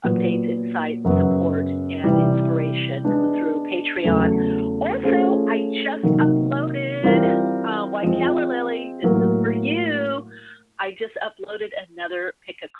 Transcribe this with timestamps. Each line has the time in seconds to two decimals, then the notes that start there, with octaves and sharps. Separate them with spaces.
0.04 A#2 F#3 B3
1.04 F#2 C#3 F#3 B3
2.04 C3 E3 G3
3.04 G#3 B3 D4
4.04 E2 C#3 F#3 A3
5.03 A3 C#4 F4 G#4 C5
6.03 C3 D#3 F#3 A#3
7.03 E3 G3 C4 F4 A#4
8.03 F3 G#3 C4
9.02 A2 F#3 A#3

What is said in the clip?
updates, insight, support, and inspiration through Patreon. Also, I just uploaded uh, White Calla Lily. This is for you. I just uploaded another pick a